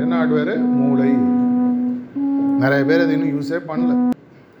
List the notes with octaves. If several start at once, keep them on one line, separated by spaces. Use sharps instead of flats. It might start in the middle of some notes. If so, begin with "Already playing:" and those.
Already playing: B3
B3
C#4
B3